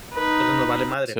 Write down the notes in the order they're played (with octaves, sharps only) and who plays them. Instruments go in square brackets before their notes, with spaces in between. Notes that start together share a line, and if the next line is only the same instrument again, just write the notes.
[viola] D#4 B4